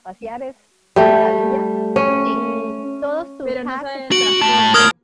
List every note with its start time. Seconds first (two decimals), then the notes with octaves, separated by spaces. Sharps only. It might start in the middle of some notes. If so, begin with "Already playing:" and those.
0.96 G3 A3
1.96 C#4
4.12 F#4 D7 F#7
4.41 A2 A5
4.74 A2 A#4 D#6 F6 G#6